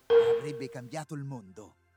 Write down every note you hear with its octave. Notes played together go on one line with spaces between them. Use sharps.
A#4